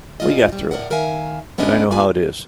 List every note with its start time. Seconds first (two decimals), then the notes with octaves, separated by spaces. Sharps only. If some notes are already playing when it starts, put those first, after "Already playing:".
0.20 D#2 C#4 F4 D5 D#5
0.52 G3
0.71 A2 A#4 D5 F#5
0.90 D#3 A#4 E5 F5 G#5
1.58 A3 B3 C#4 D4 D#5
1.91 A#3 F4 B4 G#5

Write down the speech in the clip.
we got through it. But I know how it is.